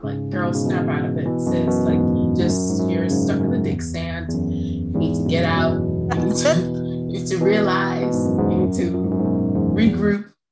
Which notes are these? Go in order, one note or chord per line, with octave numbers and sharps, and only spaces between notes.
G#2 C#3
G#2
B2
C#3
B2 E3
B2 E3
F#2 B2
F#2 B2
E2 G#2
G#2
F#2
G#2
F#2
G#2 C#3
F#2
E2
E2
F#2
E2 G#2
F#2 B2
F#3
B2 E3
B2 E3
B2 E3
B2
G#2
F#2
E2 G#2
F#2
F#2
G#2
F#2
G#2
F#2 B2
E2 G#2
E2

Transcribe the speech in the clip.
Like, girl, snap out of it. Sis, like you just you're stuck in the dick stand. You need to get out. You need to, you need to realize. You need to regroup.